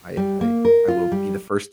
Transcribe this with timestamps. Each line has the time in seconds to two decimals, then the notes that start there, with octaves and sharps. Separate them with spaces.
0.17 G3
0.41 A#3
0.65 A#4
0.88 F4
1.12 G3